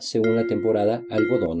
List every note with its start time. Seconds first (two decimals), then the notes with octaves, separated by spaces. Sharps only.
0.24 F4
1.18 F4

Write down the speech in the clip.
según la temporada, algodón